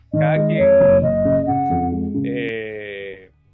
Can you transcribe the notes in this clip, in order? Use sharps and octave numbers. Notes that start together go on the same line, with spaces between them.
D#3 D#5
G#3
F2 C#5
F#1
F#1 D#5
C#3
C#3 F#5
F2
G#3
C#3